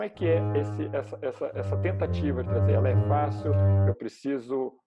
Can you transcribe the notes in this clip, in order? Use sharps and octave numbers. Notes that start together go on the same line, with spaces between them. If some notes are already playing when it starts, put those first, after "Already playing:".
G#2
G2
F2
G2
G#2
G2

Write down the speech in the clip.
é que é esse, essa, essa, essa tentativa de trazer? Ela é fácil? Eu preciso